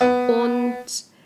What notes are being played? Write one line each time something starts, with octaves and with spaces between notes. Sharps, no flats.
B3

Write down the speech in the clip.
Und